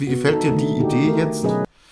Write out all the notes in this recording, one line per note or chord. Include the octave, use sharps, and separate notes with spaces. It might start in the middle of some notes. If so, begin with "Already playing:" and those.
B3 F#4
D#4 A4
D3 D#3 A3
D#4 F#4 G4
A3 A#4
B2 F#3 C#4 G#4 B4 D#5